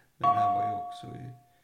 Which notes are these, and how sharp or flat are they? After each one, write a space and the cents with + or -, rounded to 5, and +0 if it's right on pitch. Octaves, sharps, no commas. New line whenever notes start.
F5 +25 C#6 +30